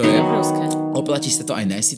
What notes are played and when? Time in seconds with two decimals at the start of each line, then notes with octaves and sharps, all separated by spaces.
0.03 D#3 F#3 B3 F#4